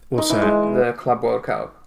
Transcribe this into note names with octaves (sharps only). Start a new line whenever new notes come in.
D#4
E3
G#3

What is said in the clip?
what's that? The Club World Cup.